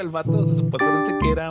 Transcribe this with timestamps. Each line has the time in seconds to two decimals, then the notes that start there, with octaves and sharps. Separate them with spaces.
0.25 A#2 D3 E3
0.79 D4 G4 D6 A6
1.21 C#2 A#3 C6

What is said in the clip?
el vato, se supone, acuérdense que era